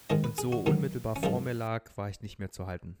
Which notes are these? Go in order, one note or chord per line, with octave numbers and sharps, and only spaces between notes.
G#2 D#3 G#3 D#5
B4
G#4
F#4
G#2 D#3 F#3 D#4
C#4
F#2 F3 G#3 D#4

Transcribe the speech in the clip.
und so unmittelbar vor mir lag, war ich nicht mehr zu halten.